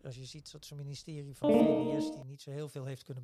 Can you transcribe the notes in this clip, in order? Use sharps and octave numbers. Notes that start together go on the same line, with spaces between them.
D4
A3
A#3
D#4